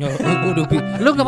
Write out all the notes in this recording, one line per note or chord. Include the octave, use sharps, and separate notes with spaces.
C3 E4 F#4 F5 E6
G3 D5